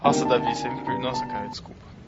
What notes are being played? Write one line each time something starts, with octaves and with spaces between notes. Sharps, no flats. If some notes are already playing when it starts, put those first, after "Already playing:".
D2 C3 D#3 G3 A#3 G5
A5
G#5
A#5
C#2 B2 G3 B3 A#5
A5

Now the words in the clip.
Nossa, Davi, você me per... Nossa, cara, desculpa.